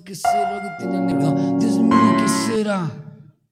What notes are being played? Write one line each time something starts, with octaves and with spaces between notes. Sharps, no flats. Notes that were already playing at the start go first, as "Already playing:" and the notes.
F5
A#2 F#3 C#4
A2 C6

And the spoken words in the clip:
¿Qué será que tiene el negro? No, Dios mío, ¿qué será?